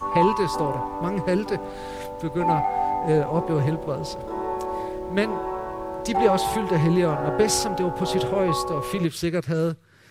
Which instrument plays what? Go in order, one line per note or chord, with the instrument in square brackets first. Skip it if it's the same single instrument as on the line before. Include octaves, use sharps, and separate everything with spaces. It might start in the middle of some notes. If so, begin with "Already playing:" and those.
Already playing: [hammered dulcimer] G3 B3 D4 [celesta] C#6
[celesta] A5
B5
[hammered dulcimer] G3 B3 D4
G3 B3 D4
[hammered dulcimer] G3 B3 D4 [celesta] A5
[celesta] G5
F#5
G5
[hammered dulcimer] F#3 A3 E4
F#3 A3 E4
F#3 A3 E4
[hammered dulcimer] F#3 A3 E4 [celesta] G5
[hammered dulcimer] B2 F#3 C#4
B2 F#3 C#4
[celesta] C#6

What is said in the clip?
Halte, står der. Mange halte begynder øh, at opleve helbredelse. Men de bliver også fyldt af helligånden, og bedst som det var på sit højeste, og Philip sikkert havde